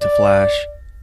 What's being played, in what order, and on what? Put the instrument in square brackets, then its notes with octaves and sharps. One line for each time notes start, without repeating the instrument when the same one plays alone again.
[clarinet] D5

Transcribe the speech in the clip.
to flash